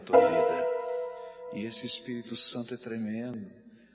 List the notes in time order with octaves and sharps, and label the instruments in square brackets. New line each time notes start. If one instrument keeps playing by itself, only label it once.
[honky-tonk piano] A#4 B4 E5 F5